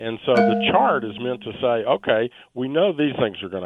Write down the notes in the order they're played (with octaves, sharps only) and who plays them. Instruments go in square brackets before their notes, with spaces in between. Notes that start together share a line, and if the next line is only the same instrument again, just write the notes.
[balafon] G#3 A#4 F5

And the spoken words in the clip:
and so the chart is meant to say, okay, we know these things are going